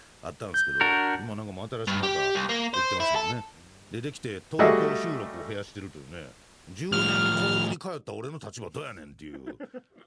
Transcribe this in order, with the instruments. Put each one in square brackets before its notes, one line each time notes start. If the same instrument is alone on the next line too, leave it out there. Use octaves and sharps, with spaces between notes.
[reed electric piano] G6
[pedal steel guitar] D4 F#4 A#4
[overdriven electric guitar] G2
G4
C2
A#3
C5
E4
A4
[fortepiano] G3 A3 F#4 G#4 D#5 E5
[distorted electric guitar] A2 F3 [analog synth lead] F6